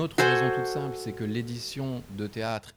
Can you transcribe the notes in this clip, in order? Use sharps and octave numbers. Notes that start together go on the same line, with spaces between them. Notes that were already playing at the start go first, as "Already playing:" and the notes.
F#4 A4 C5 G#5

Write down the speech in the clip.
autre raison toute simple, c'est que l'édition de théâtre